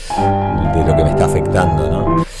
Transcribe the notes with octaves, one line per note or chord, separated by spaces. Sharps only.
G#5
G2 G5
G#5
G1
F5
G1
E5
G3
G1
G#5
G3
E3 C6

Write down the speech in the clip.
de lo que me está afectando, ¿no?